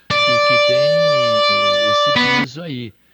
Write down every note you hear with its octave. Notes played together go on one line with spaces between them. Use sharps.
D5
B3